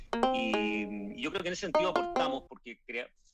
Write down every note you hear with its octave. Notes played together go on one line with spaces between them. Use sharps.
A#3
C4
G#3
D#4
F4
C4